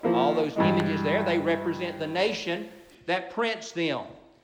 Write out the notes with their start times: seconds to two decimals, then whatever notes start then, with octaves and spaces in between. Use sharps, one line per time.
0.03 F3 A#3 E4
0.56 G2 E3 G#3